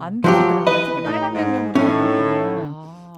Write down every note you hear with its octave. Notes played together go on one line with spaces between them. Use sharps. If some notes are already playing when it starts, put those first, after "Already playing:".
F3 F#3 G4
E3 B4 D#5
A2 D#4
G#2 D#4
A2 C#4 D#4